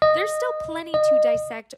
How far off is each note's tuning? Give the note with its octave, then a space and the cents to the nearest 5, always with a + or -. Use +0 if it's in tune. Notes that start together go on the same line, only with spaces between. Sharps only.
D#5 -15
D#5 -25